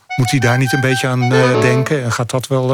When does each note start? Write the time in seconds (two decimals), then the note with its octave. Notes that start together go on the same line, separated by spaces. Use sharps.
0.11 F#5
0.26 F#5
0.42 G5
0.67 G5
0.91 G5
1.22 F#5
1.33 A4
1.43 B3
1.53 D3 F#3 A3